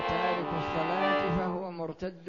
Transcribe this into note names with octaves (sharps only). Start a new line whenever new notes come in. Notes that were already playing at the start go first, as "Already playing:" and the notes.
Already playing: A#2 A3 C4
D2 D3 G3
D4 D5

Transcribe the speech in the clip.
تارك الصلاة فهو مرتد